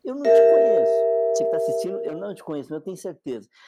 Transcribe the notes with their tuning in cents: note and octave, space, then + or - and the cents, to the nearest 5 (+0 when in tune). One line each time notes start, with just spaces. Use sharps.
G4 +15 A#4 +0 E5 +0